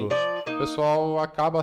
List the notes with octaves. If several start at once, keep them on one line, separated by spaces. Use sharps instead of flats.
F3 D5
A#3 D#4